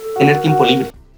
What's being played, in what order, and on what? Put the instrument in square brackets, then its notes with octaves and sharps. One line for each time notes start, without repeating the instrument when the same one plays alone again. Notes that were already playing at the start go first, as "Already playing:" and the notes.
Already playing: [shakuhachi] A4
[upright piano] F#4
[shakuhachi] A#4
[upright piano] F#4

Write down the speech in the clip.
tener tiempo libre.